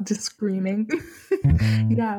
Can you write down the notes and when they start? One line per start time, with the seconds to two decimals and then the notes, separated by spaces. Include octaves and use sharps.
1.44 C#3
1.50 E2
1.55 A#2
1.61 A2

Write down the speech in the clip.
just screaming. yeah,